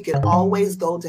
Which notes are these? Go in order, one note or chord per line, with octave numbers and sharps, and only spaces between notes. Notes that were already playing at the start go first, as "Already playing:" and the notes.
C#3
G#2
F#3